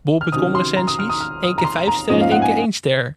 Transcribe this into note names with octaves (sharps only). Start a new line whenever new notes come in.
F6
C3 D#3 F#3 C#4 D#6
C6
A#5
D#6
F6
D#6
F6
D#6
A#5
C6
A#5
G#2 F3 A#3 C#4 D#5
F5
F#5
G#5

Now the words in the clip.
Bol.com recensies. één keer vijf sterren, één keer één ster.